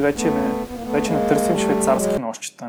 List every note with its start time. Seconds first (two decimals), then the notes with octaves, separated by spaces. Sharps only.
0.15 A3 B3
0.67 B3
0.75 A#3
0.83 A3 B3
1.05 G#3 A#3
1.50 G3 A3
1.94 F#3 G#3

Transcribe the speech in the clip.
Вече не, вече не търсим швейцарски нощчета.